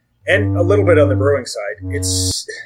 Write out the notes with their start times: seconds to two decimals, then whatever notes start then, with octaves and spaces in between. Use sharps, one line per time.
0.24 G2
1.77 F#2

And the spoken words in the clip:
and a little bit on the brewing side. It's